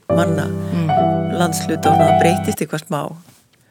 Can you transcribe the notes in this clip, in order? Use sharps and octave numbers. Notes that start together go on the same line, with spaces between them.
G2 E3 D5
F#5
G2 E3 E5
G2 E3 G5
F#5
E5
F#5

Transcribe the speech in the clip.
manna, -hmm. landsluta og svona það breytist eitthvað smá